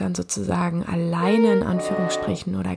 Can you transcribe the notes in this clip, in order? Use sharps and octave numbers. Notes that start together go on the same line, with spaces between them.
A#4
F2 D3 F#4 D#5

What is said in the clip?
dann sozusagen alleine in Anführungsstrichen oder